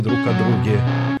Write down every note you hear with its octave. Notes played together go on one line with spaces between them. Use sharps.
C#4
F#3
B2
B2
C#4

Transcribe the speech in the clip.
друг о друге,